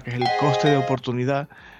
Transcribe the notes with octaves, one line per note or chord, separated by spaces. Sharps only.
G5
G#4 C5 D#5 F#5
F5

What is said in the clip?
que es el coste de oportunidad,